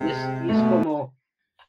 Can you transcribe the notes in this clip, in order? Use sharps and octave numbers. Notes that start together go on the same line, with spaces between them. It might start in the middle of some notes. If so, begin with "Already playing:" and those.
Already playing: C3 G#3
B2 A3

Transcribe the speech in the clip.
Y es, y es como,